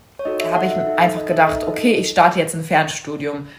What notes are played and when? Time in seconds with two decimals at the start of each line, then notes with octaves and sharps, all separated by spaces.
0.19 C#5
0.25 D#4 F#4 A4 D#5
0.40 E5
0.56 F#5
0.71 E5
0.86 D#4 A4
1.17 D#5
1.31 E5
1.46 D#4 A4 D#5